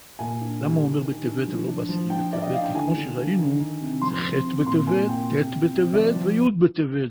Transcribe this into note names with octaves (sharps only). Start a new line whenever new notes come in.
A#2 G#5
D4
G3
D#3
D#3
D4
F3
D4
F3
D4 G5
D4 D5
D#5
D4 F5
G5
D3 G#5
D3
D3
D#3
D#3
C3
F3 C6
C4
C4
A#2 C6
A#2 G#5
A#2 G5
C3
C3
C3
F3 D5
F3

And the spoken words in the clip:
למה הוא אומר בטבת ולא בעשירי בטבת? כי כמו שראינו, זה ח' בטבת, ט' בטבת וי' בטבת.